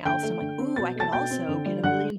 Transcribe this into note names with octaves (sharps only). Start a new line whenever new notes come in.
D3 G5 G6
A3
D3
C4
B2 A6
A3 A5 A6
B2 G5 G6
C4
D3
G3
D3 F#5 F#6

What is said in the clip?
else. And I'm like, ooh, I could also get a million